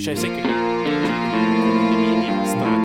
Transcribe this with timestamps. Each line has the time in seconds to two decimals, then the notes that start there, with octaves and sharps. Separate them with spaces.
0.13 F3 A#3 F4
0.45 C3
0.49 A#2
0.86 D3
1.03 A2
1.09 A#2
1.33 A2
2.28 G2
2.65 A2